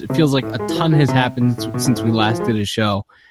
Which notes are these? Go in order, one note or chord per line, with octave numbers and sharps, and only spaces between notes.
C3
A2
G#3
E3
F3
E3
C3
B2
A2
B2
G#2
A2
E3
E3
F3
G#3